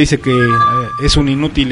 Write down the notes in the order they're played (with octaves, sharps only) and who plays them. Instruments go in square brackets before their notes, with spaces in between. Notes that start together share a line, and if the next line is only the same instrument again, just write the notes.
[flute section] D6
D#6
G#6
D6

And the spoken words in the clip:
dice que eh, es un inútil